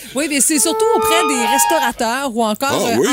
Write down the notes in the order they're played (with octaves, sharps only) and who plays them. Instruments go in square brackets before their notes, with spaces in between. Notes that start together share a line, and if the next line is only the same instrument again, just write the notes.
[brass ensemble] A4
[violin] D#6
G#5 A#5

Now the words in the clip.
Oui, mais c'est surtout auprès des restaurateurs ou encore Ah, euh, oui.